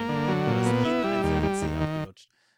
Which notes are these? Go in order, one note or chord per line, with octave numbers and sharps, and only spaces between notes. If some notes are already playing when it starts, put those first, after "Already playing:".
Already playing: A#3
D3
F#3
A#2
B3
E4
G3
D#2
G3
D#2
D#3